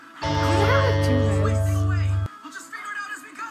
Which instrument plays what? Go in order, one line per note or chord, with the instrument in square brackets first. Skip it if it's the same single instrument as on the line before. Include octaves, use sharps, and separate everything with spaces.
[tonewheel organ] D2 G2 [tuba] D3 [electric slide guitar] C#5 E5 A5